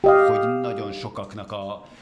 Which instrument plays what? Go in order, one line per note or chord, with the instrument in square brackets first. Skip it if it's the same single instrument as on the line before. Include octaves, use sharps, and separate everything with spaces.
[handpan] G4 D#5 F5